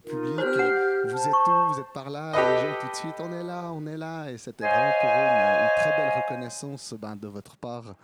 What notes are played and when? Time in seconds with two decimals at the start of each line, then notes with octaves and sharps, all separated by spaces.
0.04 D#4 F4 A#4
0.38 G4 C5 F6 G6
0.59 F#5
1.12 C5 A5
1.33 C#6
2.33 G4 A4 B4 D#5
4.62 C5 C#5 D#5 F5 G#5